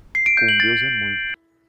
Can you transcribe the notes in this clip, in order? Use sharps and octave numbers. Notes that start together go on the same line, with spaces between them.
C7
D7
G6
F#7
A6